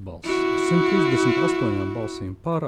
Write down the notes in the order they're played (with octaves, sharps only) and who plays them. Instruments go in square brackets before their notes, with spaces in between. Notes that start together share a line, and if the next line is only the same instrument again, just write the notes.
[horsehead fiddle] E4 F#4